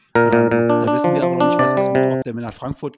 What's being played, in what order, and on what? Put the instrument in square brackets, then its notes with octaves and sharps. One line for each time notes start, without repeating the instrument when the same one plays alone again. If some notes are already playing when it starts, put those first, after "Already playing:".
[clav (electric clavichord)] A#2 A#4
A#2
A#2
D4
D4
F3
F3
D4
C3 D5
G3
C3